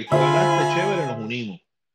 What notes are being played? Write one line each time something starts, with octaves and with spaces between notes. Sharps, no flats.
D3 F4 G#4 C5 E5 G#5 B5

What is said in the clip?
tú ganaste, chévere, nos unimos.